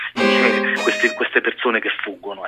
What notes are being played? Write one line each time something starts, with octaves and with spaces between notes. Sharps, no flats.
G#3 B3 G4 C5 C#5
D#5